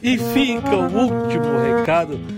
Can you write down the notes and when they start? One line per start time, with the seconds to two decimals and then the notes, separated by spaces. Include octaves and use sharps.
0.11 G#3
0.17 A#3
0.47 A#3
0.62 C#4
0.77 C4
0.92 C4
1.07 A#3